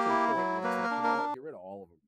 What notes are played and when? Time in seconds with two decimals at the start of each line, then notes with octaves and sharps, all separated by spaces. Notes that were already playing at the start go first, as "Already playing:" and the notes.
Already playing: A#3 G4
0.09 E4
0.36 F#3
0.63 A#3 B4
0.83 A#4
0.91 D4
1.04 A#4
1.18 D4